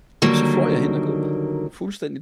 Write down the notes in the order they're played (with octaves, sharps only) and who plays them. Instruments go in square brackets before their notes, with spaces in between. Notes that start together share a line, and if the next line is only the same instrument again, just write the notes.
[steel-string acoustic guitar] D3 D#3 F#3 G3 A#3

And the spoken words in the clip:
og så fløj jeg hen ad gulvet. Fuldstændig.